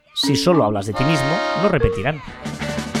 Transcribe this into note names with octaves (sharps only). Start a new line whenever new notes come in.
C#4 A4
D4 G#5 D6
C#4 D#4 F4
A#4 C#6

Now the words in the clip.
Si solo hablas de ti mismo, no repetirán.